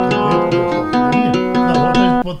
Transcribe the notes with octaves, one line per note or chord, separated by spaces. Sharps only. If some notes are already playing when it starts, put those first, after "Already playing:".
Already playing: F#3 B3
G#3
F3
F3
D#4
B3
B3
F#3
B3
B3
B3